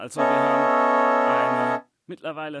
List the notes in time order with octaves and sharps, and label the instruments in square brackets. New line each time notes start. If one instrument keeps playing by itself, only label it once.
[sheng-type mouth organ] B3 C#4 A4 C#5 D#5 E5